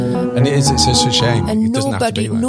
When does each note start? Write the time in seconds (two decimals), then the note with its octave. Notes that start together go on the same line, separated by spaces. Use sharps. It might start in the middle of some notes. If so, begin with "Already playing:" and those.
Already playing: B2
0.15 B3
0.40 C#3
0.66 D#2 G#5
0.85 G#5
0.94 B3
1.02 G#5
1.20 C#2 B5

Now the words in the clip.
isn't? And it is, it's such a shame. And it doesn't have to nobody, be like that.